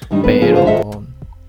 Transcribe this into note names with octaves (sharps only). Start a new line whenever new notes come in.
G2 D#3 G3 D4 D#4
B3 A4 B4
C#3 F3 F4 G#4
G2 D3 G3 C5 F5
D#3 A4 D#5 E5